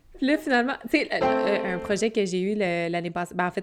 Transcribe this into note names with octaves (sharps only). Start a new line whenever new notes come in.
A3 C4 C5 G5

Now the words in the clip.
Puis là, finalement, tu sais, un projet que j'ai eu l'année passée, ben, en fait,